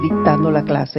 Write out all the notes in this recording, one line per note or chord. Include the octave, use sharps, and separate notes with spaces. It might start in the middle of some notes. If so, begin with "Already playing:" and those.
Already playing: F#2 C#6
G#3
D#3